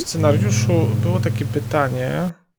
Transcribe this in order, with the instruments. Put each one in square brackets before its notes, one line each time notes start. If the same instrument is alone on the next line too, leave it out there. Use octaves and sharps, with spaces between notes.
[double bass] G#2 B2